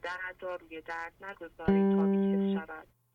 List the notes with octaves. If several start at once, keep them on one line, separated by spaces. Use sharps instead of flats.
G3